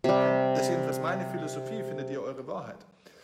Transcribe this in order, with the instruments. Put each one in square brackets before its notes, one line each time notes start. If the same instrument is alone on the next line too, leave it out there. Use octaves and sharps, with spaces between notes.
[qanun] C3 G3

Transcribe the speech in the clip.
Okay? Das ist jedenfalls meine Philosophie, findet ihr eure Wahrheit.